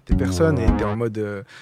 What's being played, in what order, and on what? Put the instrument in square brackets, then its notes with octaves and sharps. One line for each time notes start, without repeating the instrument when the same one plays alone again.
[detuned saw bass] F#2 [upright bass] C#4
[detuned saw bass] F2
F#2
[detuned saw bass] G#2 [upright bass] B3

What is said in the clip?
T'es personne et t'es en mode, euh,